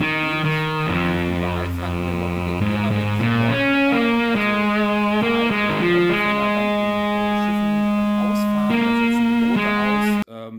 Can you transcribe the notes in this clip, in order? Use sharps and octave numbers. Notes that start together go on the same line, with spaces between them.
D#3
D#3
F2
G#2
G#2
A#2
C#4
A#3
G#3
A#3
G#3
D#3
F3
G#3
A#3
G#3